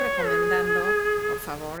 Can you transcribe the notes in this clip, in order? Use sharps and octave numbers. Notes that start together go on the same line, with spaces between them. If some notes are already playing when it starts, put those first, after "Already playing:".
Already playing: C#5
G#4